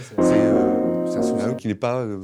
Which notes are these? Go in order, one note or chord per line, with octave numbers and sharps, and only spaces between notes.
F3 C4 D#4
A#3 C#4 F#4
F3
A#3 C#4 F#4